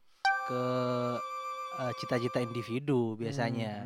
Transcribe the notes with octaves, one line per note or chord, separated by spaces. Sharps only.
C5 G5 D6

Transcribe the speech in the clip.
ke eh, cita-cita individu biasanya.